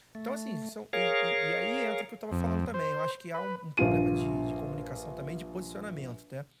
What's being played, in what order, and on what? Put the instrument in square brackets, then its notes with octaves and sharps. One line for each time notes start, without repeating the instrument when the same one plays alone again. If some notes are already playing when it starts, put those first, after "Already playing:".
[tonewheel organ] A3
G#4 A#4 C#5 F5
[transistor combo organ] F2
C5
B4
[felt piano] A#1 G2 F4 D#7